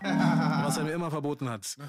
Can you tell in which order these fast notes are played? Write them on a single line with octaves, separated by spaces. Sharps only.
G3 C#4 E3 A#3 D#3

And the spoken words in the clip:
Was er mir immer verboten hat.